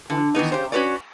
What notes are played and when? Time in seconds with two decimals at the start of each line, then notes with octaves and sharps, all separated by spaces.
0.10 D3
0.35 D#3 E3 B3 D#4
0.52 G4 C5
0.72 C#4 F#4 A#4 B4 C#5 D5